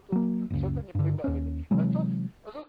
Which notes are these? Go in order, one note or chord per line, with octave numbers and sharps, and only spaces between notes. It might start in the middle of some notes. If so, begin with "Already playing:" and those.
F#3 A#3
F#1 C#2
G2 D3
D#2 C#4
C3 E3 F#3 G#3